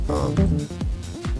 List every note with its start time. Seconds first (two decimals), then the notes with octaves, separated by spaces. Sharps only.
0.09 D3
0.23 D3
0.37 E2 G3
0.51 D3